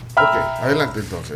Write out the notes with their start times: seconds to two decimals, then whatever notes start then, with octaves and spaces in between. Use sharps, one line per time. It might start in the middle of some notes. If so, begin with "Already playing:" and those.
0.17 E5 G5 A#5 B5 E6 F6